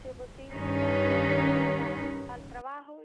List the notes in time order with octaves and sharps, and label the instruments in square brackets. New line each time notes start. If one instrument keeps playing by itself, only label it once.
[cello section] G2 D#3 C#4 D#4 B4